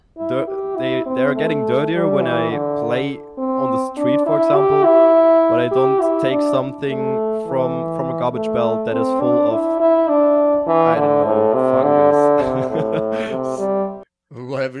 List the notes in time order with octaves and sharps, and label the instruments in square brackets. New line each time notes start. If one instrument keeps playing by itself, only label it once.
[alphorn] E4
G4
E4
C4
A3
G3
E3
D3
C4
D4
E4
G4
E4
G4
E4
D4
A3
E3
A3
C4
D4
E4
E4
D4
E3
D3
A2
C3
D3
D3
C3
A2
C3
G3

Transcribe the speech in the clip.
dir- they they're getting dirtier when I play on the street, for example. But I don't take something from from a garbage belt that is full of I don't know fungus. or whatever.